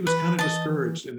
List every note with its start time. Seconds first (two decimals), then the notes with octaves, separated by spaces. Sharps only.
0.07 E3 B4
0.39 D#5 A5